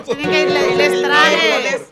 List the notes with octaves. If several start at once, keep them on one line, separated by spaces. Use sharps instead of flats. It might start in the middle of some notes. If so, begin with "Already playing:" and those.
F#3 F#4
A#3
F#3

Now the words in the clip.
tienen que ir. Les traje, les